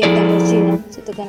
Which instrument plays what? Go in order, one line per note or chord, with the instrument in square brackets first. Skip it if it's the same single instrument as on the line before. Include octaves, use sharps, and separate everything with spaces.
[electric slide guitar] F3 E4 G#4 A4 D5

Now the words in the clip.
el tambor chino. Se tocan